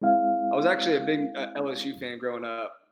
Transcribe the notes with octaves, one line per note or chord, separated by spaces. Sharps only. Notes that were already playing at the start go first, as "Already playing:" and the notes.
G#3 C4 E4 F5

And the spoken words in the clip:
I was actually a big uh, LSU fan growing up.